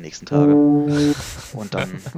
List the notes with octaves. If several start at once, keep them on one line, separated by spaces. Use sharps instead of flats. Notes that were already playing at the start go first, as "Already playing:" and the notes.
D3
D3